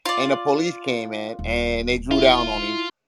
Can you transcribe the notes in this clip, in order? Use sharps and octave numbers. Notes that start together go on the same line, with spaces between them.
F4 D5
D#1
E4 F4